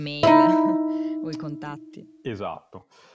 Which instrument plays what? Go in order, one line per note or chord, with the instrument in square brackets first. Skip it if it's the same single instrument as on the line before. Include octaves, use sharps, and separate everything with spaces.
[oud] D#4 E4